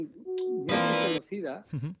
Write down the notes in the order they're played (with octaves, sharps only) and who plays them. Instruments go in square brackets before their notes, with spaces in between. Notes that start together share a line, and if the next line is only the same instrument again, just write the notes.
[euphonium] F#4
[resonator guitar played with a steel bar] F3 A#3 C4 [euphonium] D4 [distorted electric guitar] E4 B4